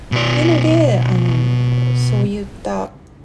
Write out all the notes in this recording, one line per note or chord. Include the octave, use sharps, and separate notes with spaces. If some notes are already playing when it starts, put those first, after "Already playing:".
B2 D5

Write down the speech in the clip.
なのであのそういった